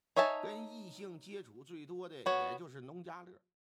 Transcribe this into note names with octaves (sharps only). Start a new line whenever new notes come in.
D#4 C#5 E5 G#5 A5
B3 F#4 C#5